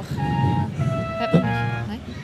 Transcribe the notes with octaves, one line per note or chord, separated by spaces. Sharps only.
G#5 A#5
E5
A#2 A#4 F5 G#5